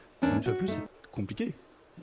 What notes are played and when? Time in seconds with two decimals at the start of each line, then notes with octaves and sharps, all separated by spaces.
0.22 E2 A#3 C#4 D4
0.46 F#4
0.68 A3 D#4